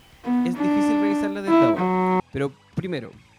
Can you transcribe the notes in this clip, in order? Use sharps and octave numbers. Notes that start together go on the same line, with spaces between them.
B3
D4
E4
F#3